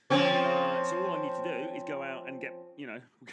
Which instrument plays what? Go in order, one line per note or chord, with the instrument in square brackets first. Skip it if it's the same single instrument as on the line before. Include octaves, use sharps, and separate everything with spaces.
[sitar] F3 C4 C#4